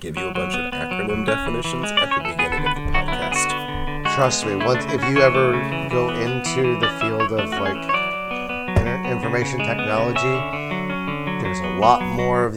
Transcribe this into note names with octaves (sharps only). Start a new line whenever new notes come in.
F#3
F#3
B3
B3
F#3
F#3
C#4
E3
E3
G#3
D5
C#4
C#5
E3 A4
B3 G#4
A4
D3
B4
D3
F#3 F#4
E4
B3
E4
D3 F#4 G#4
B3
D3
D3
G#3 F#4
B3
D3
A3 E4
D4
C#3
E4
C#4 F#4
E3 C#5
A3
C#3
E3
E3
B3
B3
E3
E3
C#4 D5
E3 E5
E3 C#5
A3 D4
F#4
C#4
G#4
E3
C#5
F#3 D5
F#3
B3
B3
F#3
F#3
B3
C#3
C#3
G#3
B3
C#3
C#4 E5
D3
D3
F#3
C#4
D3
F#3
F#3
B3
B3
F#3
F#3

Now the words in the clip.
give you a bunch of acronym definitions at the beginning of the podcast. Trust me, once if you ever go into the field of like information technology, there's a lot more of